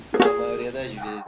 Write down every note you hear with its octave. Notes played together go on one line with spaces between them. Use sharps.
G#4
F#4
G#4